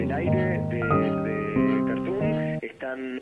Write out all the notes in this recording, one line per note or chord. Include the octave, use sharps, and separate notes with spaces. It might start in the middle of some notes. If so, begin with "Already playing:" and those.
Already playing: F2 C#3 G3 C#4
G#2 D#3 A#3
F6
D#3 G3 C#4 D#6
C3 G3 C4
D#3 A#3 D#4